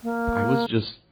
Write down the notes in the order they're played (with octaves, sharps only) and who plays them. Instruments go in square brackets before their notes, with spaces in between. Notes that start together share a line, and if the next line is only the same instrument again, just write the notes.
[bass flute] A#3